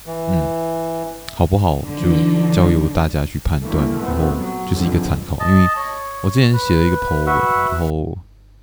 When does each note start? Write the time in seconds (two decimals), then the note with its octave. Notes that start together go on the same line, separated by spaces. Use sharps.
0.06 E3
1.82 D3 F#3 D4 D#4
3.63 G2 D3 E3 A3 A#3
3.96 A#2 F#3 A3 B3 C4
4.40 F#3
4.75 F2 D3 G#3 B3
5.40 D#5 A5
5.76 C#5
6.53 B4
7.26 F#4 B4 E5 F#5